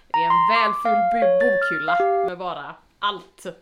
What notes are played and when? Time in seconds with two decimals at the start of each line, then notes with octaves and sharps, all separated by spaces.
0.14 A#5
0.30 C6
0.56 D6
0.85 F5
1.22 C#5
1.41 A6
1.62 F6
1.88 F5
2.00 G4